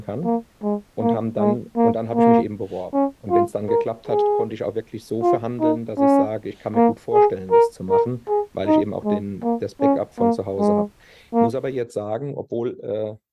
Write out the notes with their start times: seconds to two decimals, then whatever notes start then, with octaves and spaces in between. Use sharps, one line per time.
0.24 A#3
0.63 G#3
1.01 A#3
1.39 G#3
1.77 A#3
2.16 A#3
2.93 C#4
3.30 F4
3.69 A#4
4.07 G#4
5.22 F4
5.60 D#4
5.98 C#4
6.76 A#3
7.14 G#4
7.52 A#4
7.90 A#4
8.29 G#4
8.67 D#4
9.05 G#3
9.43 A#3
9.81 C#4
10.20 A#3
10.59 G#3
11.34 A#3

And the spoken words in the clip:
kann. Und haben dann, und dann habe ich mich eben beworben. Und wenn es dann geklappt hat, konnte ich auch wirklich so verhandeln, dass ich sage, ich kann mir gut vorstellen, das zu machen, weil ich eben auch den, das Backup von zu Hause habe. Ich muss aber jetzt sagen, obwohl äh,